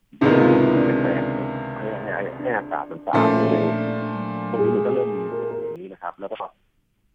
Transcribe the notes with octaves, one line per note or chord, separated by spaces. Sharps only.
C#2 C3 D#3 G#3 B3 D4
F4
E4
D4
D4
A#2 F3 A3 C#4
D4
D4
G#4
A#4
A#4